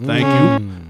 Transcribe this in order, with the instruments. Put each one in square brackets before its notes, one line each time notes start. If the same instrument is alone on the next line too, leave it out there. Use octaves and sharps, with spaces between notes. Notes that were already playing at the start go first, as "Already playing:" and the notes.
[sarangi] C#4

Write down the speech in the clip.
Thank you. Mm.